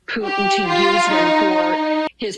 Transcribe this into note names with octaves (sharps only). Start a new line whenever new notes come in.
G4
F4
D#4
D#4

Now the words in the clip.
Putin to use them for his